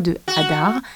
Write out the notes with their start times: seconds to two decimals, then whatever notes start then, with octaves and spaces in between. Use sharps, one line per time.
0.28 F#4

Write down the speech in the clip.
de Hadar,